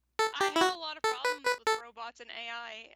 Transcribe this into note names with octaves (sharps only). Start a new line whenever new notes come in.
A4
G4
E4
F#4
A4
B4
B4
A4